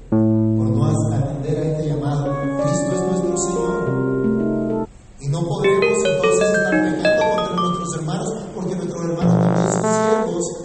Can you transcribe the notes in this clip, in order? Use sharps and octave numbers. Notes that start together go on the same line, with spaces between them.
A2
C#5
C#4
D5
F#4
G3
F4
A#4
C3
A3
D#4
A4
G4
A#4
C#5
A4
D#5
G6
D#4
D#5
A5
D#6
D6
G#1 B2 F3
A3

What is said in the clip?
por no atender a este llamado. Cristo es nuestro Señor. Y no podremos entonces estar pecando contra nuestros hermanos, porque nuestros hermanos también son siervos